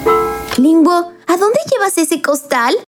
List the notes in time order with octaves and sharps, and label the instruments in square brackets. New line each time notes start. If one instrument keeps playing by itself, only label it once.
[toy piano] F4 A4 F#5 B5 C6 E6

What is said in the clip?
Linguo, ¿a dónde llevas ese costal?